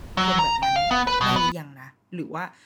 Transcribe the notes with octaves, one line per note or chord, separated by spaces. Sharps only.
F#3
A#5
G5
F5
B3
B4
B2
B3